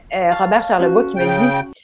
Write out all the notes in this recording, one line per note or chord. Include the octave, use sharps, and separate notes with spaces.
C#5 F5 A5
C#4 F#4
C#3 G5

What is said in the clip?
euh, Robert Charlebois qui me dit,